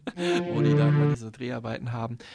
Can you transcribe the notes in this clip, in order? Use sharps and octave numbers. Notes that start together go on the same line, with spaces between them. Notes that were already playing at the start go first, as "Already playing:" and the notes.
F3
D3